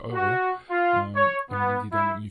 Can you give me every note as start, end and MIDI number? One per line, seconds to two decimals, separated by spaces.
0.13 0.51 66
0.70 1.00 65
1.16 1.37 73
1.51 1.79 59
1.92 2.13 64